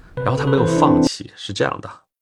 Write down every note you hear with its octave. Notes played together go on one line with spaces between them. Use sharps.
C3 B4
C3 A4
B4
E3 C5
E4
E3 D4
C4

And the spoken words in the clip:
然后他没有放弃，是这样的。